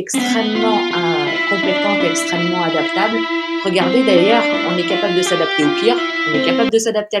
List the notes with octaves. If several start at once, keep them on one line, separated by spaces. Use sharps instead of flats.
C4
B3
F4
F4
E4
D4
E4
E4
C4
D4
E4
F4
G4
F4
E4
C4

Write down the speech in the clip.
extrêmement compétente, extrêmement adaptable. Regardez d'ailleurs, on est capable de s'adapter au pire, on est capable de s'adapter à